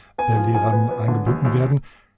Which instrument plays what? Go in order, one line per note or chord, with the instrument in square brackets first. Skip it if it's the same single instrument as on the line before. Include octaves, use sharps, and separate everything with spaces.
[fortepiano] B3 [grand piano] G#5
[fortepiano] F3
[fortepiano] F3 [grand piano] G#5
[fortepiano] B3
B3
D3
D#2
D#2